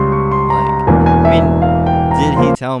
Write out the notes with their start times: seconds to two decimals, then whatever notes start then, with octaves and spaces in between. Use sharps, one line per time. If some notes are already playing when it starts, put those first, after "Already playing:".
Already playing: C#2 C#3 G3 C6 C#6
0.12 C#6
0.31 C6
0.50 A#5
0.69 A#5
0.87 E1 E2 E3 A#3 G#5
1.06 G#5
1.25 E5
1.43 E5
1.62 F5
1.87 G5
2.11 A#5
2.36 C#3 F3 A#3 C6